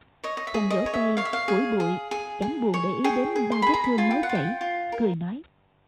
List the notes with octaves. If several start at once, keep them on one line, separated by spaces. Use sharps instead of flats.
C#5 D#5
D#5
E5
G#4
D#5
C#5
E5
C#5 F5
E5
F5
G#4
G#4
G#4
G#4
C#5
G#4 G5
G#4
C6
G#4 B5
A#5
B5
F4 G#5
G5
F#5
F4
G5
F4
A#4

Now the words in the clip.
Chàng vỗ tay phủi bụi chẳng buồn để ý đến ba vết thương máu chảy cười nói